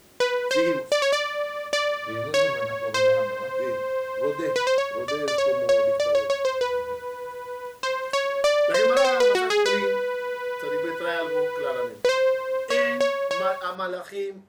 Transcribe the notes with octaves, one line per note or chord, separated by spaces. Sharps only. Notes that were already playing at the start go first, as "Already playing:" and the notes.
B4
C5
D5
C#5
D5
D5
C#5
C5
B4
C5
C#5
D5
D5
C#5
C#5
D5
C#5
C#5
C5
B4
C5
C#5
D5
C5
C#5
C5
B4
F#4
G#4
B4
B4
C5
C#5
C#5
C#5